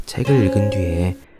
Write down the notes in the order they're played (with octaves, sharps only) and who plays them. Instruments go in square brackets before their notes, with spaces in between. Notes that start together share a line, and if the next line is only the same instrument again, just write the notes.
[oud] C#4 C5